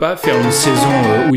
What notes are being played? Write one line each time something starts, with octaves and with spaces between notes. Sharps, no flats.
E3 A4
C5
C#3 A4
E2 D#4
C#4
E2
C4
E3 C4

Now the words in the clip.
pas faire une saison euh, où